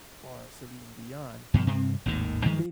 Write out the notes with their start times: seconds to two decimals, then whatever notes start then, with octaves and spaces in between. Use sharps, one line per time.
1.54 G2 B2 D#3 F3
1.67 G2 C3 C4
2.06 G#1 D#2 A2 D#3
2.45 G2 D#3 F3 G#3